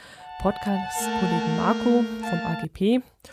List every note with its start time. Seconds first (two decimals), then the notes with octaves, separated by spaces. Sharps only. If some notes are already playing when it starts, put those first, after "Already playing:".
0.21 F#5 A5
0.96 A3 A#3 A#4
2.22 F5 A5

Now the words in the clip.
Podcast-Kollegen Marco vom AGP